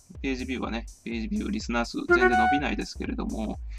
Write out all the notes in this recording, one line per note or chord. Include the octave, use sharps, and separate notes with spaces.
F4
F#4
F#5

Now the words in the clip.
ページビューはね、ページビュー、リスナー数全然伸びないですけれども、